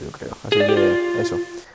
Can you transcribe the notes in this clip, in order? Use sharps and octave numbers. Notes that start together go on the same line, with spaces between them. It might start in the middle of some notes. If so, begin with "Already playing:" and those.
G#4
D5
G4
F4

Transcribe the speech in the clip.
yo creo. Así que eso.